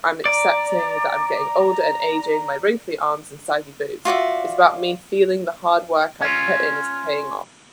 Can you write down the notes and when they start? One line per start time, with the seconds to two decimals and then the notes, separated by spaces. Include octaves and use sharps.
0.26 D5 A#5
4.05 F4 F#4 D5 E5
6.21 C#4 F4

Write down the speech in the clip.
I'm accepting that I'm getting older and aging, my wrinkly arms and saggy boobs. It's about me feeling the hard work I've put in is paying off